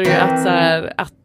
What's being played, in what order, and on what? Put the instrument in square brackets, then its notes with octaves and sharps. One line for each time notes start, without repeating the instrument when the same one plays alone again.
[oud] D#3 E3 C4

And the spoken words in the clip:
det ju att, så här, att